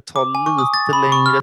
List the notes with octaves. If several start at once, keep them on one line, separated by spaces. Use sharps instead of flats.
D6
G#5
C#6
D#6
A6
B5
C#6
F6